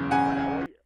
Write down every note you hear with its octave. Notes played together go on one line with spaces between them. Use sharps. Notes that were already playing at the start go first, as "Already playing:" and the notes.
Already playing: F#1 E2 C#3
C#3 F#5 G#5